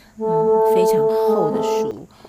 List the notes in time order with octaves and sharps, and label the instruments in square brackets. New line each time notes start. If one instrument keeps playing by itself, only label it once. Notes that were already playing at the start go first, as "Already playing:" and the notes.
[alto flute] A3
A3
A3
A3
G#3
C4
A3